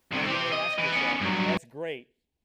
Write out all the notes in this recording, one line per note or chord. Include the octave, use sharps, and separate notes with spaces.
C2 C3
C4 G4
D#5
E3
B3 C#4
G2 F#3